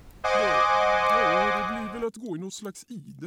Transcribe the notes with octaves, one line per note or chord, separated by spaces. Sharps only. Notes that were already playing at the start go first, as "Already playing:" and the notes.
C5 D#5 F#5 G#5 D6